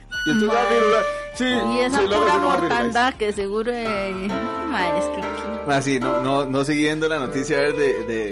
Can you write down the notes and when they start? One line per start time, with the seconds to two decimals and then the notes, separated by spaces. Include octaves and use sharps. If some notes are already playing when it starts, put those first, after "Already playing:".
0.12 F#6
0.49 D5
1.49 A#2
1.88 G2
2.13 F4
3.85 A#2 G4 E5
4.29 A3 C4 C#4 D#4 E4
4.79 D4 G4 A4 C5
5.22 G#3 A3 D#4 G4 A#4 D5
6.01 D4 E4 F4
7.21 G2 D3
7.51 A#4 B4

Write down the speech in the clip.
Y entonces ya Mae. Virulais. Sí, Y esa sí, pura Firulais. mortandad que seguro eh, mae, es que, que, Ah, sí, no, no, no siguiendo la noticia de, de...